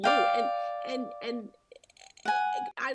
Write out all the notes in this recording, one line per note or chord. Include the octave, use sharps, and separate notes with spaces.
D5 F5 G5
F#5 G#5